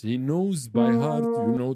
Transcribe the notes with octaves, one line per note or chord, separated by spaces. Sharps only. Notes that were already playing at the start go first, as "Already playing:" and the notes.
A#3